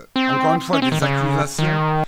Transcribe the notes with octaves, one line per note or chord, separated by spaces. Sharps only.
C4
C#4
C4
D#3
C#3
D#3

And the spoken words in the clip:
encore une fois, des accusations